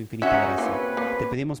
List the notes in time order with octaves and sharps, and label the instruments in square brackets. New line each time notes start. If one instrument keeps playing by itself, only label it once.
[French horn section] E2 G#3 D#4 [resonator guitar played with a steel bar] C#4 F#4 [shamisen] E5
[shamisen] A#3 E4 [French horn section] C4 B4
[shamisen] A#3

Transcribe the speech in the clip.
infinita gracia. Te pedimos